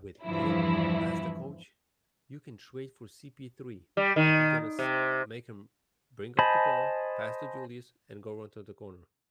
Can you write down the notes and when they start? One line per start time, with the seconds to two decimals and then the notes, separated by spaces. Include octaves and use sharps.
0.24 E2 G2 E3 F3 E4
3.97 G3
4.16 D#3
4.79 C3
6.39 C5 D#5 G#5 A5 B5